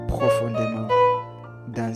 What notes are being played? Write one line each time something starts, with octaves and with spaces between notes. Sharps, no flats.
C#5
D#5
B4